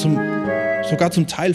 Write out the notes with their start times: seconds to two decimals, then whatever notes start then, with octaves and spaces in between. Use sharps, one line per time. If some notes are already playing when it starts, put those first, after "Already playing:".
Already playing: D#3 G#3 D#4 G4
0.12 G#4
0.45 G#2 G3 A#3 C#5 E5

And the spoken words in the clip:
zum, sogar zum Teil